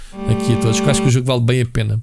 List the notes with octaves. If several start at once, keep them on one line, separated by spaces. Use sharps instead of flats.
G3 A3